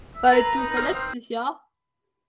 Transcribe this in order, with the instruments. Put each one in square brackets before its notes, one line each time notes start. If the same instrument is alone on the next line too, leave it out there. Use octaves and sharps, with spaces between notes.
[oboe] E5
[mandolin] B4 [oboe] A#5
[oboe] D#4
[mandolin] C4 F6
[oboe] C5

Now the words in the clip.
Weil du verletzt dich ja